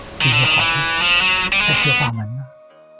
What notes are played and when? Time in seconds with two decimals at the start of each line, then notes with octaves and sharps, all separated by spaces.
0.21 D#3
0.33 D3
0.45 D#3
0.60 E3
1.01 F3
1.21 F#3
1.52 G3
1.61 G#3
1.73 C4
1.81 B3